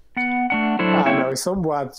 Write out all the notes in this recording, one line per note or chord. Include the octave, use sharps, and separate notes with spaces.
B3 F#5
A3 D4 F#5
F#3 D4 E4 A4 C5
A#3 C4 E4 C#5 E5 G5